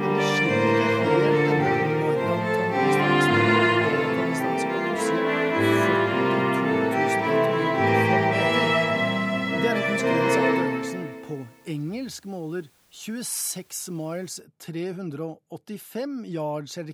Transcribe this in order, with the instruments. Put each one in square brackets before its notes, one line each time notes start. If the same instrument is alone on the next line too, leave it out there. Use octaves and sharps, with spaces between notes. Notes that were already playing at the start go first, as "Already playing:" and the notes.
Already playing: [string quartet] D3 G3 A#3
D5
A2 E3 A#3 C5
D3 F3 A#3 A#4
A4
A#2 F3 A#3 G4
A#4
A2 F3 A3 C5
A4
D3 G3 C4 G4
F4
A2 E3 A#3
C3 E3 A3 A4
E3 G3 A#3 G4
F4
E3 A3 C4 E4
D4
A2 E3 G3 E4
F4
C3 G3 A#3
A2 E3 A#3 A4
G4
C3 E3 A3 C4 E4
E4
A2 E3 A#3 G4
E3 A#3 E5
A#2 G3 C4 E5
C3 E3 A#3
D5
C3 E3 A#3 C5
A4